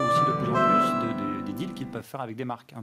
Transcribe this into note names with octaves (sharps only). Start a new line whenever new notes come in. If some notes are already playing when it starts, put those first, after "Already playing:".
Already playing: C3 D5
E3
D3
D3
G3
F#3 A3
G3 B3 C5 E5
B3 D4
C4 E4